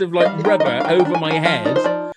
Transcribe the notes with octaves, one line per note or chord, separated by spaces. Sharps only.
D#5
G3 F5
D#4 G5
D#5
G3 F5
F5
D#3 G5
G5
D4
G#5
D#3
G#5
F3 F5
D#4 D5
C5
F3 D5